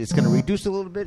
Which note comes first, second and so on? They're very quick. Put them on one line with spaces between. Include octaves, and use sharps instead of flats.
F3 D3 G#3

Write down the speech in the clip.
It's going to reduce a little bit.